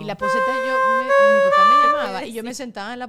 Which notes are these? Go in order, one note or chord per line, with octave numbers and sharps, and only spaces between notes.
C5
C#5
D5